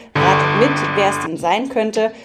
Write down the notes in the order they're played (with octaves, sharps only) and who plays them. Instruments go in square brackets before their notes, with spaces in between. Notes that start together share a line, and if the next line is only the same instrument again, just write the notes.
[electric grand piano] G1 G2 D3